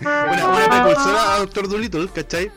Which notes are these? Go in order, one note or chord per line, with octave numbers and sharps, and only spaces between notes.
D4
G5
F#4
A4
B3
D5
C#4
D#4
D#4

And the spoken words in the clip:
Una, una precursora a Doctor Dolittle, ¿cachai?